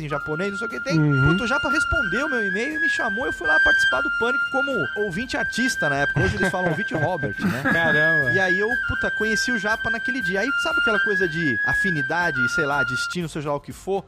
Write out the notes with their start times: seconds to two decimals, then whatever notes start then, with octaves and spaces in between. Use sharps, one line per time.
0.10 D#6
0.15 F6
1.09 F6
2.03 G6
2.15 F6
2.26 G6
2.50 G#6
2.74 G#6
2.97 G6
3.44 G6
3.91 F6
4.84 G6
7.65 G#6
8.60 G#6
8.71 G6
8.83 F6
8.94 G6
10.47 F6
10.94 G6
11.08 G#6
11.21 G6
11.41 G#6
11.88 G6
12.35 F6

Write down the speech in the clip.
em japonês, não sei o que tem. Uhum. Puto, o Japa respondeu meu e-mail e me chamou. Eu fui lá participar do Pânico como ouvinte artista na época. Hoje eles falam ouvinte Robert, né? Caramba. E aí eu, puta, conheci o Japa naquele dia. Aí sabe aquela coisa de afinidade, sei lá, destino, seja lá o que for?